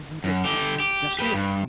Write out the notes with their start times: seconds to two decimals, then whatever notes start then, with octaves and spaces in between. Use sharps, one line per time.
0.24 F#2
0.45 D3 G4
0.80 G4
1.19 G4 B4
1.34 G2